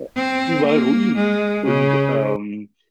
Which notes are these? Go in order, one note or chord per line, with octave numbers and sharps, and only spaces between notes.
C4
A#3
G#3
C#3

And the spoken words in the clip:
überall Ruinen. Und ähm,